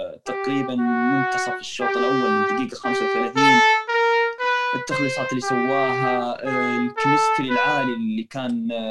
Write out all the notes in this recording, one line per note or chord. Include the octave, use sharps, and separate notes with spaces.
G4
F#4
G4
G4
A4
A#4
B4
C5
G4
G#4
A4
B4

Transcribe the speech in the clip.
تقريبا منتصف الشوط الأول من دقيقة 35 التخليصات اللي سواها ال chemistry العالي اللي كان